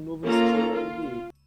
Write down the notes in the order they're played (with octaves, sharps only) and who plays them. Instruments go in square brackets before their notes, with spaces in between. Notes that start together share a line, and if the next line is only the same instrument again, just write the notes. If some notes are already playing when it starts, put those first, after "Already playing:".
[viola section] A#3 C#4 F4 A4 A#5
F4